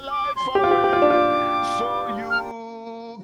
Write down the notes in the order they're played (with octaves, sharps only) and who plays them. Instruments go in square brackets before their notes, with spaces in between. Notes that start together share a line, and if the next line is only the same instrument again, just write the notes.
[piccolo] D6
C6
[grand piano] G4
[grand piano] F4 [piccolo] D6
[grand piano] G4
G4
F4
D4
F4
[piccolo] F6